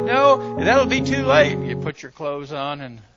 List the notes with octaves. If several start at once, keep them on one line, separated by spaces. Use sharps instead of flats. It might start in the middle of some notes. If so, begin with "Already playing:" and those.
Already playing: A#2 G#4 B4
A#2
F2
C#3
F#3